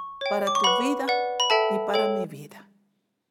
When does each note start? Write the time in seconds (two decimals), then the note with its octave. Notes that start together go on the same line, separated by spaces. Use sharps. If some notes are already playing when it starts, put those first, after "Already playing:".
Already playing: C#6
0.21 C#5 G5
0.47 D6
0.55 C#6
0.64 B4 F#5 B5
1.08 B4 D5 F#5
1.40 B5
1.50 A4 E5 G5 A5
1.94 A4 C#5 G5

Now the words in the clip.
para tu vida y para mi vida.